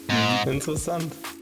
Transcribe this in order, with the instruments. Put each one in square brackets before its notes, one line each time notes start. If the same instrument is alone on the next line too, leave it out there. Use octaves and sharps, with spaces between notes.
[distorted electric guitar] G#2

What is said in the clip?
Mhm. Interessant.